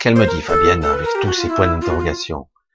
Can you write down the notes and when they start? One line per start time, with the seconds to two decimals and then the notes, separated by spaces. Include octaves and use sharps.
0.15 C5
0.27 A#4
0.49 A4
0.82 A4
0.93 B4
1.05 A#4
1.15 G4
1.26 F#4
1.37 F4
1.49 E4
1.81 F4
1.90 F#4
1.99 F4